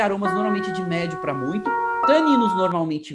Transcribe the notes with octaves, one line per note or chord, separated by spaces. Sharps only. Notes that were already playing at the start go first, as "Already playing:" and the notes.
F#4
A#4
E6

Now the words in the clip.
aromas normalmente de médio para muito, taninos normalmente